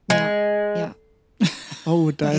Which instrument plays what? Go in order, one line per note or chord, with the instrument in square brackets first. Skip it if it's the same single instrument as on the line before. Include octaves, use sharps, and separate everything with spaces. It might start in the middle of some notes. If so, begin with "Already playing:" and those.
[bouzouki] G#3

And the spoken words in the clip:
Ja, ja, Oh, da ja.